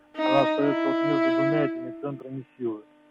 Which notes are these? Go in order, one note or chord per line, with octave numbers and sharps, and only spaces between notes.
D#4
E4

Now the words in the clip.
она остается вот между двумя этими центрами силы.